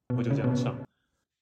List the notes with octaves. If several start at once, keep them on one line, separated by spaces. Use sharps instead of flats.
B2
C#3
B2